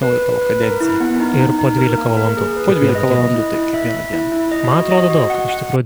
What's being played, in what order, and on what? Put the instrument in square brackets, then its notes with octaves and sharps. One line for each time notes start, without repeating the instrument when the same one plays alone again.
[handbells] B4
B4
B4
A#4
E4
B3
D#4
D#4
D#4
A#4
A#3
A#4
G#4
B4
B4
D#5
D#5
E4
E4
E5
E5
E4
E4
D#5
F#4
D#5
F#4
F#5
F#5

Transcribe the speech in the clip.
naujo tavo kadencija. Ir po 12 valandų. Po 12 valandų, taip, kiekvieną dieną. Man atrodo daug. Iš tikrųjų,